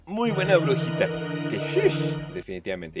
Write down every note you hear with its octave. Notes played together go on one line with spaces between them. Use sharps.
D3 E3 A#4 D#5 F#6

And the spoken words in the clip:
muy buena brujita. Que shush, definitivamente.